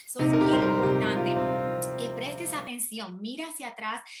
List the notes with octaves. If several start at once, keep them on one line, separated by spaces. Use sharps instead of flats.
C3 D#4
A#4
G4
G3 C5
A#4
C3 G4
C3 F4
C4